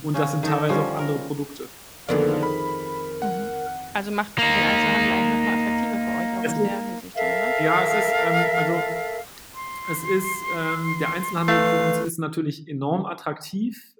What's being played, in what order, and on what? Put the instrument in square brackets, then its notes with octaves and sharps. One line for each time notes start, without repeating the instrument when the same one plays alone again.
[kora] C#3 C#4
D#3 D#4 A4
F3 G3 C#4
A#4
[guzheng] F2 D#3 G#4 [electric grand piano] D3 B3 D5 [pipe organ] A#3 A#4
[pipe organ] A#4 [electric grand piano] B5
[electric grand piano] F#5
[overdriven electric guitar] A#3 D#4
[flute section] A4 A#4 E5 F5
[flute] C6
[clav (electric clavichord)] A3 [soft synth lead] B4 [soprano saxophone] F5